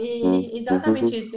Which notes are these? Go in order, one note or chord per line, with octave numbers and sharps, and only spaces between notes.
F#2
F#2
A2
A#2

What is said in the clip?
E exatamente isso.